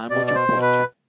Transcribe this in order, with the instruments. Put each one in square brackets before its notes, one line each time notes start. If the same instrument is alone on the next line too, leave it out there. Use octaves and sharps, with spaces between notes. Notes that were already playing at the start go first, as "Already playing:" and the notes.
[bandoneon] B2 D5
D5
C5
B2
B4